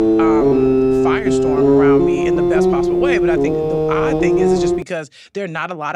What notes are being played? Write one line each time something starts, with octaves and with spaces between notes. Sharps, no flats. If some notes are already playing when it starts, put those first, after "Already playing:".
Already playing: A2
C#3
C3
C3
C3
C#3
F3
F3
F3
F#3
F3
C#3
D#3
D#3
F3
F#3
F3